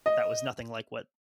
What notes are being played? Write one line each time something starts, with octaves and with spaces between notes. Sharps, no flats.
D#5